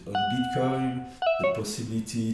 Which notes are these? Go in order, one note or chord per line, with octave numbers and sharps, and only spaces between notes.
F#5
F#5
E5
C#5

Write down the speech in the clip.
on Bitcoin. The possibility